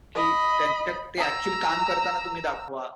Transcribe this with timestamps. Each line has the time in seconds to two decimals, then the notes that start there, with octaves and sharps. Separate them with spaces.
0.15 D#5 B5
1.17 A#5 E6